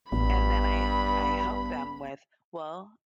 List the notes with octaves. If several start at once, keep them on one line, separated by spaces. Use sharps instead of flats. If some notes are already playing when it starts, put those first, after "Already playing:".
A1 G2 B3 B5